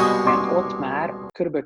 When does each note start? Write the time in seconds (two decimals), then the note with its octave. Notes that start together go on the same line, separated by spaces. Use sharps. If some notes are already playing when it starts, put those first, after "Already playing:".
Already playing: C2 B2 G#3 C#6 D#6
0.27 C6 D6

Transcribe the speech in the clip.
mert ott már kb.